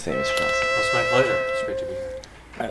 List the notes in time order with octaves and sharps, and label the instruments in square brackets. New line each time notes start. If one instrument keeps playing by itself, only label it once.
[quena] C5 [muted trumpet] E5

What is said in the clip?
today, Mr. Johnson. Well, it's my pleasure. It's great to be here.